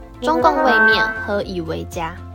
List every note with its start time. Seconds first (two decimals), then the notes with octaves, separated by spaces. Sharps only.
0.21 B3
0.32 B3
0.43 F#4
0.54 D#4
0.66 A3